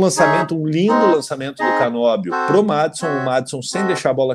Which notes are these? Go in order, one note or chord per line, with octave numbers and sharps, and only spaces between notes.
D#4 G#4 C#5 E5
G#3 C4 D#4
C4 D#4 G#4 D#5
C4 F#4 A4 C5
C4 F#4 C#5 E5
C4 F#4 A4 D#5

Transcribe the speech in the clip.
lançamento, um lindo lançamento do Canóbio pro Madison, o Madison, sem deixar a bola